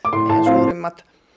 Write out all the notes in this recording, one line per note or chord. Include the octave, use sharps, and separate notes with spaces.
D6
A2 C6
A2 A5
C4 F5